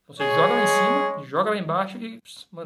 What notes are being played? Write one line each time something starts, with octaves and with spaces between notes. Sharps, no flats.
G#3 G#4 C#5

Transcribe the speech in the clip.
Então você joga lá em cima, joga lá embaixo e pss,